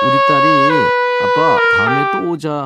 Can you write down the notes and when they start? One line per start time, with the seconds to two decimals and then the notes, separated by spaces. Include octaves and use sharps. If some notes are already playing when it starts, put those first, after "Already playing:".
Already playing: C#5
0.70 B4
1.57 A#4
1.87 G4